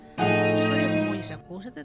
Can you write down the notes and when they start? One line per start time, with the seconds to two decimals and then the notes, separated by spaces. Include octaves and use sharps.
0.18 A2 F3 D#4 G#4 A4 F#5